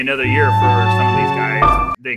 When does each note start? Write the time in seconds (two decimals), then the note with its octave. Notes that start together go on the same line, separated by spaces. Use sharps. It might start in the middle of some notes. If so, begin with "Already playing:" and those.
0.24 G#2 F#3 A5
0.62 G#2 F#4
1.14 C#3
1.62 G1 D6